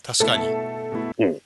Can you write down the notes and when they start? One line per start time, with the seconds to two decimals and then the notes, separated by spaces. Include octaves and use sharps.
0.20 B2 A3 E4 A4
0.92 B2 A3 E4